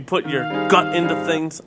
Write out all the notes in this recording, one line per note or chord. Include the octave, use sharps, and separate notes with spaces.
D#3 F5
G3 C4 D#4 G#4
D#3
G3 C4 D#4 G#4